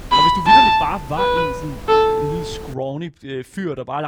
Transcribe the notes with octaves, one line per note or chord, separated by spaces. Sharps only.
B5
A5
B4
A4